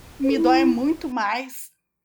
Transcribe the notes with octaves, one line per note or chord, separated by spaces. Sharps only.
C5
A4
E4